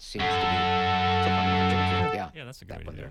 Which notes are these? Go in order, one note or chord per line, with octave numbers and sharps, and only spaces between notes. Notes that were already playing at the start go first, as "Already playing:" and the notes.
F#2 A4 F#5